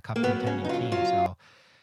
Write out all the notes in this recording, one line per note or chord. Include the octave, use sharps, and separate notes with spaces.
A#3
F#3 B3
C#3 C#4
D#4
F#3 F4
F#3 F4